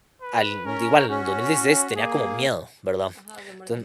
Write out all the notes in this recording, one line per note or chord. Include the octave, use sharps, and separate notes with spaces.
B4
C#4 A#4
C#4 F#4
A#3 G#4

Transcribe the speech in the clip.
al, igual en el 2016 tenía como miedo, ¿verdad?